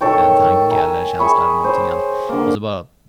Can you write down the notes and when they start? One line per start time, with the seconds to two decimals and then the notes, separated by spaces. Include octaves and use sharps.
0.01 D#3 A4 C#5 G5
0.71 E5 G#5 A#5
1.19 G#4 E5 B5 C#6
1.64 C5 C#5
2.29 D3 A#3